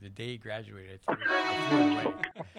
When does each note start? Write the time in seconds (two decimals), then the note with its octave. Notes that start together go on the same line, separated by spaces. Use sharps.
1.26 D#4 E4 F#4
1.71 D4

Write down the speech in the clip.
The day he graduated, I threw, I threw it away.